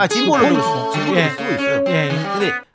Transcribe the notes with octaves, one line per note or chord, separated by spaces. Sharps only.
G#4
C#3
A3
D3
C4
C#3
C#4
C4
D#3
G3
B3